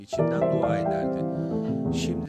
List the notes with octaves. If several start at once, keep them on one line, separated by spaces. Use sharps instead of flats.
E5
E3 A#4 D5
G3
C5 E5
E3
D5 F5
E3
G3 E5 G5
C4
E3
E3
A3
C3
E2
A3